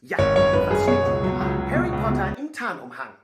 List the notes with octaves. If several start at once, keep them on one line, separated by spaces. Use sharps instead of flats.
G#1 C#5
F#2 C#5
G#1 B4
F#2 G#4
B2 C#5
C#2
F#3
C#2
C#2
B2
C#2
B2